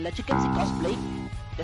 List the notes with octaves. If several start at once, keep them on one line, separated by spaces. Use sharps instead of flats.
C2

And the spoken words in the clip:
la Chicken MC Cosplay de